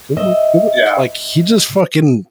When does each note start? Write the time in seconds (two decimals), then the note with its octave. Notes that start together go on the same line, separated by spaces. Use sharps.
0.17 D#5 E5